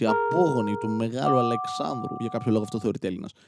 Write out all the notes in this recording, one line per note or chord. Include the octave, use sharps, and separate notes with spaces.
G#4 A#4 A#5 F6
F#5 D6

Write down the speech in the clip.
Οι απόγονοι του μεγάλου Αλεξάνδρου. Για κάποιο λόγο αυτό θεωρείται Έλληνας.